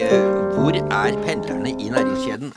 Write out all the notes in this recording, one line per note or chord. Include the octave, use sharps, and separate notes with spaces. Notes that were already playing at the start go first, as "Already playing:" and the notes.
Already playing: A#3 C5
G3
D2
G#3
C4
C4 C5